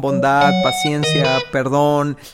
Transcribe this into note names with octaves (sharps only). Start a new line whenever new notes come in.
F#3
F#3 F#5
D#3 D#5
B4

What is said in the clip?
bondad, paciencia, perdón,